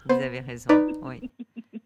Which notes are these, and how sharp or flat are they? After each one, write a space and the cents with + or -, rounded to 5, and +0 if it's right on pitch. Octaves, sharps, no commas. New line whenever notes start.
B3 -10 C5 +0
D#4 -15 B4 +0 D5 +0